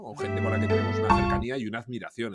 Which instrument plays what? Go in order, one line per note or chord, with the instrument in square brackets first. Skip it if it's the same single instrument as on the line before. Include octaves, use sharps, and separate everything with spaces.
[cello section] G2 A3 E5 [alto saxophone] G4
[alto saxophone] B3 [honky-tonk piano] A4
[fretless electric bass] E1 C2 G3 [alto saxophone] F4 [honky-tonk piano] A5 C#6